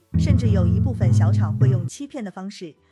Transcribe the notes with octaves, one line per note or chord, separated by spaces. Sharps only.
E2 G#2
F2 A2
F2 A2
G#2 B2
A2 C3